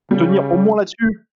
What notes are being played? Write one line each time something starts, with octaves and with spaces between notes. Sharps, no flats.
C#3 G3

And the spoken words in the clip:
tenir au moins là-dessus.